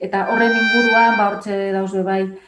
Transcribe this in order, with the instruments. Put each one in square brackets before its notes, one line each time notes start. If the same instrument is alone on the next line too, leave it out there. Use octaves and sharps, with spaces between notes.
[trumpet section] G5